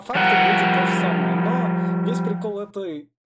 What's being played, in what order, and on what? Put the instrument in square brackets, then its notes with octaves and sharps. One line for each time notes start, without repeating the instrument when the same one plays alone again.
[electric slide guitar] F3 G3 A#4 F#5